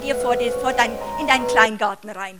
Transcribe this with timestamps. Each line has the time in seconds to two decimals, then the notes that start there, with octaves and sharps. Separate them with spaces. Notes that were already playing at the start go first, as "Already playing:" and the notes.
Already playing: A2 E3 G#3 B4 E5
0.13 F#5
0.20 C3 F5
0.46 C#4 F#5
0.73 G#3 G5
1.01 G#3 A#5
1.28 B2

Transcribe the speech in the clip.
dir vor, dir, vor dein, in deinen Kleingarten rein.